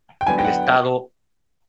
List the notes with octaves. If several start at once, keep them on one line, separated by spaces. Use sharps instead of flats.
G5
D3 F#3 B3 D4 G#5
G5
F#5